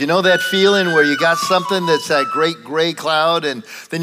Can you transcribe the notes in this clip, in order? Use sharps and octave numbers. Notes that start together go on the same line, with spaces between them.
F#6
F#6
G6
F#6
D6
C#6
B5
B5
E6
E6